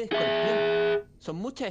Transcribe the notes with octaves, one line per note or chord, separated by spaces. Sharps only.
G#4 E5